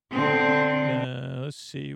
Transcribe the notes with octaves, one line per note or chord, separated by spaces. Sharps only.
D3 C4